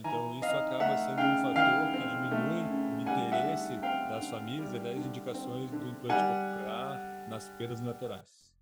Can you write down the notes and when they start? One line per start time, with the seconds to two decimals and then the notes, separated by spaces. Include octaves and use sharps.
0.04 E3 G#5 A#5
0.42 C4 D#5 F5
0.80 A3 E5 F#5
1.18 C#3 F5 G5
1.56 E3 F5 G5
1.94 C4
2.31 A3
2.69 C#3
3.06 G3 F#5 G#5
3.32 E5 F#5
3.45 D3
3.83 C4 F5 G5
4.20 D3
4.59 G3
4.96 D3
5.34 C4
5.72 D3
6.09 G3 F#5 G#5